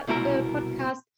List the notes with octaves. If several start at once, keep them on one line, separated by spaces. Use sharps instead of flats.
C2 B2 E4 F4 A#4